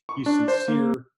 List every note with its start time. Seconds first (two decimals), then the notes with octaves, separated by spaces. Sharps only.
0.09 C#6
0.26 D4
0.48 C5
0.68 A#3